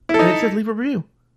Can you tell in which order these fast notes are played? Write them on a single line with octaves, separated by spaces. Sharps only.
E4 A4 D#4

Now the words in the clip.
and it says leave a review.